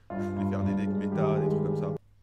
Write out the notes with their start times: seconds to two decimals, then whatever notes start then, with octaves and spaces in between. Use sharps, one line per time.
0.10 G2 F4
0.36 G2
0.62 G2
0.87 G#3
1.12 D#3 G4
1.37 G#3
1.63 G#3